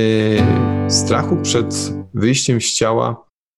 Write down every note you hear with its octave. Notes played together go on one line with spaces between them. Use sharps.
G2 D3 B3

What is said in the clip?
Strachu przed wyjściem z ciała